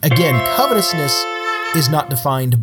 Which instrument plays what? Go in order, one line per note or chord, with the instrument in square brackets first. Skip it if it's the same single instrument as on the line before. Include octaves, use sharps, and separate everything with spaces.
[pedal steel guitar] F4 C5 C#5
[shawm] E5
A4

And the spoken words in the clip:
Again, covetousness is not defined